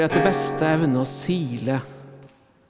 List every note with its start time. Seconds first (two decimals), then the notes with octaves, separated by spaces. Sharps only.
0.10 C#3 F#3 A#3 D#4 G4